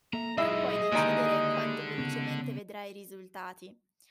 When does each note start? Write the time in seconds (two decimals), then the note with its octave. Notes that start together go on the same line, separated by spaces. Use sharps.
0.13 A#3 A4 E5 A#5
0.38 F#3 G#3 D#4 E4 G#4 D#5 E5 B5
0.92 D3 D#3 G3 G#3 A#3 E4
1.98 C#3 B3 C#4